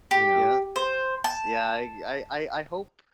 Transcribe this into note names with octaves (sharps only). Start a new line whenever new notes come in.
G4
C5
A5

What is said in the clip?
you know. Yeah. Yeah, I, I, I- I hope